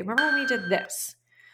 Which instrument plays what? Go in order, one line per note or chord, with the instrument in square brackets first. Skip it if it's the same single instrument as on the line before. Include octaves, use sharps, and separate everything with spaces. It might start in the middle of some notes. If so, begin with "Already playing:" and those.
[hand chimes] G6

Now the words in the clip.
Remember when we did this?